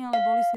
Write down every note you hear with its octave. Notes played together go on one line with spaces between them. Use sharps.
F5